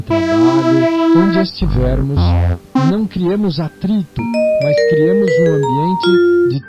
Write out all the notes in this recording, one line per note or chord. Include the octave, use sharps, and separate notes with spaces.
E4
G1
F2
C4
A#3
D#5
D5
A#4
B4
G#4
A#5
F4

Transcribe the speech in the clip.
trabalho, onde estivermos, não criemos atrito, mas criemos um ambiente de